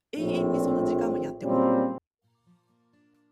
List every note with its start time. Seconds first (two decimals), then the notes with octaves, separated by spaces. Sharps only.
0.18 A#1 A2 C4
1.43 A#2 C#3 F#3 G3 A#3 C4